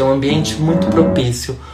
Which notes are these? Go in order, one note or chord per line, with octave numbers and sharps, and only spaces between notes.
A2
F#2
G2
A2
F#2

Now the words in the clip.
é um ambiente muito propício